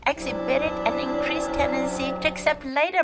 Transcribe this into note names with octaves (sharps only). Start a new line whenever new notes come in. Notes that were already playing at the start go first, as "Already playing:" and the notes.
D2 C3 F#3 B3 C#4 D4 E4 F4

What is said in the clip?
exhibited an increased tendency to accept later